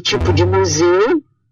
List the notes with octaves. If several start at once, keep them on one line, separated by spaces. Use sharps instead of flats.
B2
E2
G2